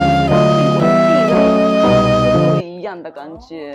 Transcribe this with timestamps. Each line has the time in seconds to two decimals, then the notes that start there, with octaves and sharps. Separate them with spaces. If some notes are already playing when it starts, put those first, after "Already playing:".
Already playing: D#2 D3 F3 G#3 C#4 F5
0.30 D3 F#3 A3 D4 F4 D#5
0.81 E3 G3 B3 E5
1.33 F#3 A3 C#4 D#5
1.84 C2 B2 G3 B3 D#4
2.34 D3 F3